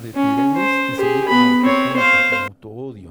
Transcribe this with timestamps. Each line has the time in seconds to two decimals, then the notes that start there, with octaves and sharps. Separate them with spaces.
0.15 C#4
0.56 C5
0.98 G4 G#4
1.28 B3 B5
1.61 C4 C#5
1.96 C5 F5